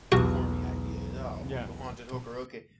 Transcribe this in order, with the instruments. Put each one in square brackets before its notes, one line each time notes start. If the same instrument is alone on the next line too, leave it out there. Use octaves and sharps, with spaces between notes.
[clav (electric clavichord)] B1 E2 [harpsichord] F#4